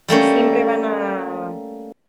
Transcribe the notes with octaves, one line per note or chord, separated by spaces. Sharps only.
G3 A3 A#3 C#4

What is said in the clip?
siempre van a,